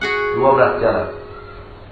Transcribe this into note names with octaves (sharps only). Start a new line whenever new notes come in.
F#4 G#4 F#5